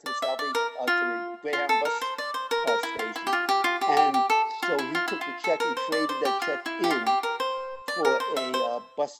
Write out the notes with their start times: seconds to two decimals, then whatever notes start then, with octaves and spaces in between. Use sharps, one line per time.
0.06 D5
0.22 E5
0.39 D5
0.55 A#4
0.87 F4
1.53 F4
1.69 A4
1.85 A#4
2.01 C5
2.18 D5
2.34 C5
2.51 A#4
2.67 A#4
2.83 E4
2.99 F4
3.16 E4
3.27 G4
3.33 F4
3.49 G4
3.64 F4
3.81 G4
3.97 G4
4.14 G4
4.30 A4
4.63 F4
4.79 E4
4.95 F4
5.08 E4
5.21 F4
5.44 A4
5.60 A#4
5.77 C5
5.92 D5
6.09 C5
6.25 G4
6.42 F4
6.66 E4
6.84 G4
6.91 F4
7.07 G4
7.23 A#4
7.40 C5
7.88 D5
8.05 A#4
8.20 C5
8.36 E5
8.54 C5